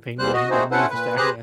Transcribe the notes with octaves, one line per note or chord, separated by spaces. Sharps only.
E2 A#2 G3 C5 F#6
F#4 D#5
A3 C4 D#4 F#4 G#4 C5
C#4 E4 A4 B4 C5 F#5
A#2 B4
G4 G#4 B4 C5 A#5 F#6